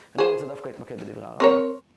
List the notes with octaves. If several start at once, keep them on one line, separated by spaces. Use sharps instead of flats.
G#4 C5
C4 A#4 C#5